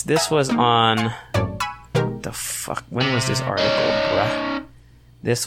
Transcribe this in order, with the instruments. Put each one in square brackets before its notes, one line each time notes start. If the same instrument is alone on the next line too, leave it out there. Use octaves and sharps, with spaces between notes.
[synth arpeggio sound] E5 F#5 G#5 A#5 D#6
A#3 D#4
F5 G#5 C6 A6 C#7
G#1 F#2 A2 C#5 D5 A5
G#5 B5 C#6 E6 F#6 D#7
B2 D#3 G#3 G4 A#4
[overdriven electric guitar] C3
C#4 D#4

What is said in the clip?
This was on. What the fuck? When was this article, bruh? This